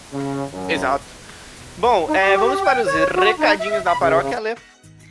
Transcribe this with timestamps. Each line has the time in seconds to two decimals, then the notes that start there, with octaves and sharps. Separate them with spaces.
0.12 C#3
0.53 F#2
2.09 D#4
2.22 G4
2.63 G5
2.87 C#5
3.16 F#4
3.39 D#4
3.60 E5
3.87 B5
3.99 C#3
4.21 C#3